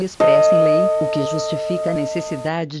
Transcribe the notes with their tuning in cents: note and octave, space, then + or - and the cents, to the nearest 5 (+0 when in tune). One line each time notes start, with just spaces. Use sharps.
A4 +30 D#5 +0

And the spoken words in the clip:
expressa em lei, o que justifica a necessidade